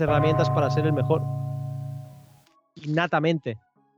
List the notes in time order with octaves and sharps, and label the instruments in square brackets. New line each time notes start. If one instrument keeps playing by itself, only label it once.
[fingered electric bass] A2 C#3 [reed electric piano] D#5 F#5 C6